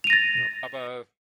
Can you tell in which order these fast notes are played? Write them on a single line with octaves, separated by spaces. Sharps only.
F7 D#7 A#6 A6